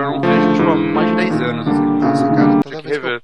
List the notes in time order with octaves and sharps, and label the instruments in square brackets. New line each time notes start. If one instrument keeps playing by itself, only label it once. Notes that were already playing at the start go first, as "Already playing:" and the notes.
Already playing: [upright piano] C#3
C#3
[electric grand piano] F3 A3
[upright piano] D3
[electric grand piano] G#2 [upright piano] E3
[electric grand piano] F3 A3
[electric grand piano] A#2 [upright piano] D#3
[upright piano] D3 [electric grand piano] G3 A#3 D4
[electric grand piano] A#2 [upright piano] C#3
[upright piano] C#3
D#3
[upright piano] D3 [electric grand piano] G3 A#3 D4